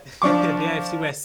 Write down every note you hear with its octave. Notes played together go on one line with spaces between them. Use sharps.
F3 D4 D5 C#6 D6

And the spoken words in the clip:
the, the AFC West.